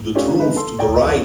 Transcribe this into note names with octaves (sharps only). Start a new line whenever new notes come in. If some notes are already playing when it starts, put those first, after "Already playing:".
A3 C#4 D4 F4 G4
D3 G#3 D#4 B4
A4 C6
C#5 D5 G5 A#5
E3 A#3 C#5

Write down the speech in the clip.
the truth, to the right,